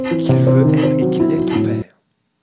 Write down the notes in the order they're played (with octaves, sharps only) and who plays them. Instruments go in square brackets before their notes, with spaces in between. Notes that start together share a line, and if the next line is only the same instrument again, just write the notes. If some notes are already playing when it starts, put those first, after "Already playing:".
Already playing: [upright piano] C4
E3
C3
C4
D#3
C4
F#3
E4
F#3
A2